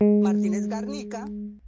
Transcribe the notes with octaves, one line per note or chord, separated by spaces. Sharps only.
G#3